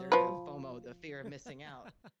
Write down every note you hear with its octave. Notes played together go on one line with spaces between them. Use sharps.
F3 B4